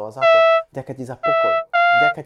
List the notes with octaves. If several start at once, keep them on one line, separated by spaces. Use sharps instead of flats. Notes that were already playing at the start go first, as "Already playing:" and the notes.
E5
E5
F5